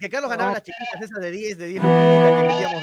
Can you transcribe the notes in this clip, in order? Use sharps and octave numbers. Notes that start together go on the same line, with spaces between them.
E3 B3